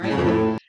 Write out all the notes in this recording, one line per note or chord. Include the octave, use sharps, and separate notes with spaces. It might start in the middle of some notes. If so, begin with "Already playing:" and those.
A2
C#3
F2
A2